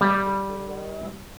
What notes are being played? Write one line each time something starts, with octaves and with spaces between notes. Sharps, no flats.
G3